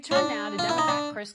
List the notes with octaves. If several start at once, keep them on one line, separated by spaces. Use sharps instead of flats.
C#4
D4
F4
E4
D#4
D4